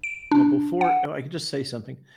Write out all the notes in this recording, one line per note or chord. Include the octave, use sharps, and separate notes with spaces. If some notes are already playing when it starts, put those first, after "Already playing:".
D7
D4
F#5